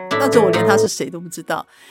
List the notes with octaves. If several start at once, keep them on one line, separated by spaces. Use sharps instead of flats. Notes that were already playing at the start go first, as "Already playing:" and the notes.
Already playing: F#3
A2 D4 E4
E3
A2 D#4 F4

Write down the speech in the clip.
那时候我连他是谁都不知道。